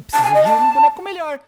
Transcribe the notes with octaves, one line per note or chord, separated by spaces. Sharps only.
A5
G#5
D#5
A5